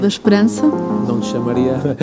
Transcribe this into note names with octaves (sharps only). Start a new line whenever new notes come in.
G#2
G#2
C4
F3
G#2
G#2
C4
F3
F#2